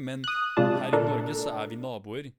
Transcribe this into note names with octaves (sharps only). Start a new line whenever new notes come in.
D#6 F#6
C3 G#3 D4 F4 A5
A#2 D4 A4 A#4